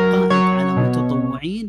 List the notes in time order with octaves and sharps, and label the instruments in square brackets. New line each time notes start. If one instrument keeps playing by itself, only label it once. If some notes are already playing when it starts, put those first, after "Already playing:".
Already playing: [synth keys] F#3 A#4
F#3 C#5
B2